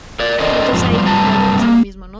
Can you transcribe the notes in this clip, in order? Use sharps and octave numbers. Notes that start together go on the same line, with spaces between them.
A#4 D5
C#4 A4 A#4 C5 D5 D#5
F2 G#2 F3
F3 G3
F#2 C3 G3 B4 A5 A#5
A#3